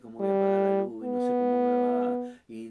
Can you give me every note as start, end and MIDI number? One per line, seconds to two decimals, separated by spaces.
0.20 0.83 55
1.03 2.32 59